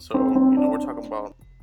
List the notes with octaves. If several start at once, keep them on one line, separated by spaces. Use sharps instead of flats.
C4
C4
D4